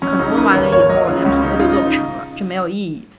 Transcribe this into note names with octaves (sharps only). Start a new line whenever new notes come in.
F#3 C#4
C#3 D#4
A#3 B4
D#2 C#5
A#3 C#5
F#3 D#5
C#3 F4
C#2 C#4
C#3 D#4
C#3 F4
D#4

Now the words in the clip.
可能问完了以后，连朋友都做不成了，这没有意义。